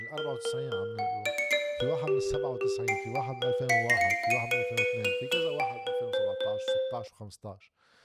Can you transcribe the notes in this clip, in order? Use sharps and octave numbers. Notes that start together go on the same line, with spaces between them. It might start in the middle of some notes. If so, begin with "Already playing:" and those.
Already playing: B6
A#4
A#4
A#4
F#5
D5 D7
C#7
D5 C7 D7
B4
G4
B4
G4
G5 C7 D7
G5
B4
F5 B6 C#7
A#6 C7
F5 C#7
C7 D7
F5
C#7 D#7
B4 C#7 D#7
B4 C#7 D#7
B4 D#7 F7
B4 E7 F#7
G5
B4
C5
C5
C5